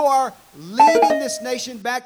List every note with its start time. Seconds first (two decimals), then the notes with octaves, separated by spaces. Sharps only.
0.80 A5
0.87 E5
0.95 A#4
1.02 G#5
1.10 D#5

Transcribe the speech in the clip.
are leading this nation back